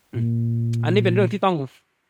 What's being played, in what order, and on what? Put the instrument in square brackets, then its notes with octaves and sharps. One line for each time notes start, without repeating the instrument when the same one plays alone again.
[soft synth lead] A#2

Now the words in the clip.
อันนี้เป็นเรื่องที่ต้อง